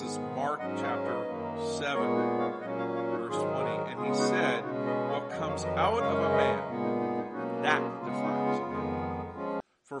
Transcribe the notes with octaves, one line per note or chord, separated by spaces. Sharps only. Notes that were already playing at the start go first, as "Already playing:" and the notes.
Already playing: G#2 D#3 G#3 B3
G#2 F#3 C#4 D#5 F#5
C#5 F5
B4 D#5
F#2 D#3 F#3 A#3
A#2 G#3 B3 A#4 C#5
D#4 F#4
C#5 F5
A#2 F#3 C#4 D#5 F#5
C#5 F5
C#5 F5
D#4 F#4
G#2 D#3 F#3 F4 G#4
G#4
F#4 A#4
C#3 G#3 B3 F4 G#4
D#4 F#4
F4
B2 G#3 C#4 D#4 F#4
B4 D#5
C#5 F5
F2 D#3 F#3 D#5 F#5
C#5 F5
B4 D#5
C#5 F5
F#2 C#3 G#3 C#4 C#5 F5
B4 D#5
A#2 G#3 B3
D#4
D#4
D#4
B2 F#3 A#3 C#4 D#4 F#4
F4 G#4
C#3 G#3 B3 F4
D#4
F4
F2 D#3 G#3 B3
F3 G#3 C#4 F4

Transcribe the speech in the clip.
is Mark chapter 7, verse 20. And he said, what comes out of a man, that defiles a man. For